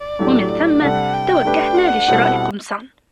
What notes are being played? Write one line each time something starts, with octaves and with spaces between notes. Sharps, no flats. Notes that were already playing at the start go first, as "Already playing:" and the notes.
Already playing: D5
A2 F#3 A3 D4 G4
C3 G3 D4 A4 F#5
G5
A3 D4 G4 B4
F#5
B2 G3 C4 E4 A4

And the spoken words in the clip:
ومن ثم توجهنا لشراء القمصان.